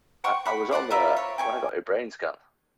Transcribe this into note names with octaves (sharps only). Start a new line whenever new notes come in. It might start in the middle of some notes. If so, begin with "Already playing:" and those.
F#5 G5 C6 C#6
F#5 B5
C5 D5 F#5 A5
F4 A#4 E5 B5
C#5
G5 G#5 C#6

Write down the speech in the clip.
I, I was on the when I got a brain scan.